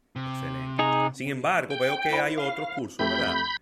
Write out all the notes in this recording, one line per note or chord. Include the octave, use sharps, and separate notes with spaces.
C3
D#4 G#4 A#5
G5
E4 C5 B5
F5
F2 A3 G4 B5 G6